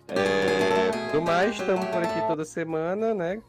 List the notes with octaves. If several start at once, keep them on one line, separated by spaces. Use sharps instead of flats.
G#2
G4
D#3 G#4
F#3
G#4
A3 G#4
A3 A4
B2 G#4
G#3
G#3 G4
G#3
F#3 G4
A3
G4
A3
A4
A2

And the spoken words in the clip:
É... Do mais, estamos por aqui toda semana, né?